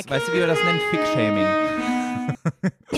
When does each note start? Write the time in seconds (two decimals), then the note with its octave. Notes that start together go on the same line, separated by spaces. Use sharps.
0.12 A#4
0.53 G#4
0.94 D#4
1.36 D#4
1.77 B3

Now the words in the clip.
ist, weißt du, wie wir das nennen? Fick-Shaming.